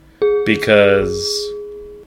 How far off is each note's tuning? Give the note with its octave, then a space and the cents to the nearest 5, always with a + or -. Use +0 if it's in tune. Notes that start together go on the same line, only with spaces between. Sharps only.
G#4 +0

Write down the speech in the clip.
Because